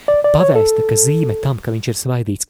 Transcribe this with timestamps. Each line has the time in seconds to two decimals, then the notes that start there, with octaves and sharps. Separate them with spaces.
0.08 D5
0.24 D5
0.40 C#5
0.55 A4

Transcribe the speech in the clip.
pavēsta, ka zīme tam, ka viņš ir svaidīts